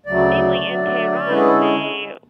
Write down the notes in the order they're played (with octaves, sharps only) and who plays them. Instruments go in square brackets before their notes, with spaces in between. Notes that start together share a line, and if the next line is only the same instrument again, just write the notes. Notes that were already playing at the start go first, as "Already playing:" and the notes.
[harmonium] D2 C#3 F#3 A3 D5
D3 F#3 A3 D4
D3 G#3 C#4 E4 B4
G#4
A4